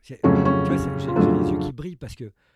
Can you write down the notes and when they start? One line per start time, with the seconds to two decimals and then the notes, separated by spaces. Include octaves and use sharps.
0.23 F2 C#3 F#3 A3 C#4
0.45 C#4
0.70 C#4
1.08 F4
1.16 F2 C#3 F#3 A3 D4